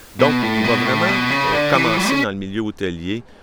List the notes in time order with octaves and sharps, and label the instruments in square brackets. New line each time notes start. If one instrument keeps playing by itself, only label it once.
[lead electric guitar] B2
A2
B2
A2
B2
C#3
D3
E3
F#3
C#4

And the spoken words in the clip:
Donc, il va vraiment euh, commencer dans le milieu hôtelier